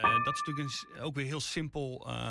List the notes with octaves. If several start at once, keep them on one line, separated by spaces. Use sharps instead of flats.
D6 A6 D#7